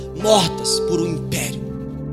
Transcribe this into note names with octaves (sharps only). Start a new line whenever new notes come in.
D#4 G4 A4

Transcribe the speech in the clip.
mortas por um império.